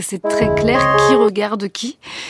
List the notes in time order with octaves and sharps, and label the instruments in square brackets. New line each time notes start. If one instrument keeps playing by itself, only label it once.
[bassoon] G#3 [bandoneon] E4
[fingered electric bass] F1 D2
[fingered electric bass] C#2 [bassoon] C4 [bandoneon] C#5 D#5 C6
[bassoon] G#4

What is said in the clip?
c'est très clair qui regarde qui.